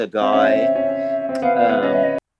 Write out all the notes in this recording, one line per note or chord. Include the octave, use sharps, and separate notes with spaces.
C4 E5
C#4
C4
C#4
C4 E5
B3 F5
F5
B3 E5
D5
C#4 D#5
E5
D#5